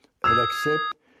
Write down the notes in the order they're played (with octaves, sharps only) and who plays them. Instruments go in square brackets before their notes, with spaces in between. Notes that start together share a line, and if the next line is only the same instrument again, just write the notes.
[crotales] D#6 G#6 C7 [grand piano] E6